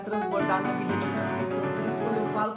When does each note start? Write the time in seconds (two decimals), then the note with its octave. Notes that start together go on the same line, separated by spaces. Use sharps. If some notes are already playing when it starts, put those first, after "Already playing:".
0.13 G#4
0.21 F#4
0.31 E4
0.39 B2 D3 D4
0.64 B2 B3
0.89 G#2 B2 G#3
1.01 C#3 C#4
1.13 A2 A3
1.27 F#3
1.39 B2 F#3
1.50 C#3 C#4
1.63 D3 D4
1.76 E3 E4
1.88 B2 F#3 F#4
2.00 G#3 G#4
2.12 F#3 F#4
2.25 D3 D4